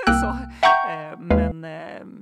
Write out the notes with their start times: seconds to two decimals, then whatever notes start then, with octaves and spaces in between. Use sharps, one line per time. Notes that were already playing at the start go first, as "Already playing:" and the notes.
0.07 C2 A#3 G5 E6 F#6
0.63 E5 F#5 G5 A#5 C#6 G6
1.31 D#2 G#3 B4 F5